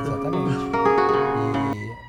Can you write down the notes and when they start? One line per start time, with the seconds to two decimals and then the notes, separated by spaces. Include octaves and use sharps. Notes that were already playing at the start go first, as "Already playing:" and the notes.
Already playing: C#3
0.33 F#3
0.73 A#3 A#4
0.85 G#4
0.98 F#4
1.09 C#3 G#4
1.54 C#3